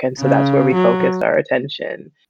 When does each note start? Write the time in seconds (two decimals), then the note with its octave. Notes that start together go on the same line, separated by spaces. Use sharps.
0.19 C#3
0.74 F#3